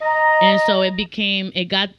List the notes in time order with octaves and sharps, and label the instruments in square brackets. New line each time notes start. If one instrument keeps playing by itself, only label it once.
[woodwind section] D#5 A#5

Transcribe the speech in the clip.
and so it became it got.